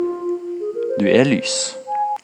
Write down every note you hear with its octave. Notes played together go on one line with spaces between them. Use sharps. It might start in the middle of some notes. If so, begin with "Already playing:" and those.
Already playing: F4
G#4
A#4
C5
C5
G#5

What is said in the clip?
Du er lys.